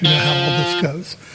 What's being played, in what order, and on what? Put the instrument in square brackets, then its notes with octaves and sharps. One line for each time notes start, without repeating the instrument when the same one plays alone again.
[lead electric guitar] F3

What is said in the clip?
You know how all this goes.